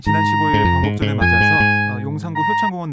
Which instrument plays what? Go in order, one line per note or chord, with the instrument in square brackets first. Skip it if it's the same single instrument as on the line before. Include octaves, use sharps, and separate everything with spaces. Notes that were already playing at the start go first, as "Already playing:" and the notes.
[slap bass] G#2 [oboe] A#5
[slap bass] G#2
F2
G#2
G#2
[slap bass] F2 [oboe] G#5
[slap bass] G#2
G#2
[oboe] A#5